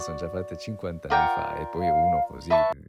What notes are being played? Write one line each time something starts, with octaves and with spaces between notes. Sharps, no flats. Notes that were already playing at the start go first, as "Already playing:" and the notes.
Already playing: F#4 D5
F4 A#4 D5 F#5 G5
F5
B4 E5 A5 C#6